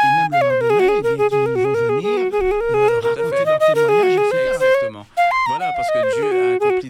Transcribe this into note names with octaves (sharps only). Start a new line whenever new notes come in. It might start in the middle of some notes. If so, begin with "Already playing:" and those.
Already playing: G#5
F5
C#5
C5
A#4
G#4
F#4
G#4
A#4
G#4
G#4
A#4
F#4
G#4
A#4
G#4
G#4
F#4
G#4
F#4
G#4
A#4
G#4
A#4
A#4
A#4
C#5
D#5
D#5
A#4
G#4
F#4
G#4
C5
C5
C#5
F5
C6
A#5
F#5
F5
D#5
C5
A#4
G#4
F#4
G#4
F#4